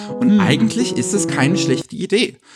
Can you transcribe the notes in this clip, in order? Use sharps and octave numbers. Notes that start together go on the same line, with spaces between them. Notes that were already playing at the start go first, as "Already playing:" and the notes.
Already playing: G#3
B3
E3
F#3
E3
C#3
E3
E3